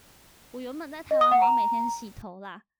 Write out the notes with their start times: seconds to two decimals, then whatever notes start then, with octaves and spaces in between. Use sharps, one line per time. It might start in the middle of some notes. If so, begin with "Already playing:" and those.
1.11 D#5
1.21 D#6
1.31 F#5
1.42 A#5